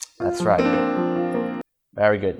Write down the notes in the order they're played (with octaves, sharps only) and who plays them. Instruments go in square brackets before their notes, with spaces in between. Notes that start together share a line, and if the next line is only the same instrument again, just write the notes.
[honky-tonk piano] F4
F3
[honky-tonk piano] A#3 [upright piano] C4
[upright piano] D4
[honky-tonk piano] A#3 [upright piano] C4
[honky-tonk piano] F3
F4
A#3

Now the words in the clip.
That's right. Very good.